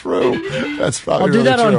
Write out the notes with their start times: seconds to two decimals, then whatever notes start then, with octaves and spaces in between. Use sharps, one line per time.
0.21 F#4
0.32 E4
0.43 G4
0.51 C5
0.63 D4